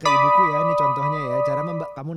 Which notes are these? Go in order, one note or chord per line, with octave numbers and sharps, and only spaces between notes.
D5 B5 D#6 B6